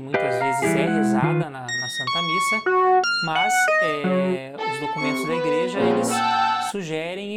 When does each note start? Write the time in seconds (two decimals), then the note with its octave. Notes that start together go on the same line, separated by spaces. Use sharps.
0.14 G4 B4 D#5 F5 G5
0.41 F5 A#5
0.62 E3 G3 E4 G4 G#4
0.87 G#3 E4 F#5
1.22 D#3 F4 B4
1.68 A#6
2.07 C#6
2.66 F#4
3.04 F6
3.35 F#5
3.68 D#5
4.04 F#3
4.60 A4
4.96 C3 C#6 C#7
5.28 B3 B4
5.78 A#2 C#3 F3 B3 C4
6.09 F#5 G5 A5 E6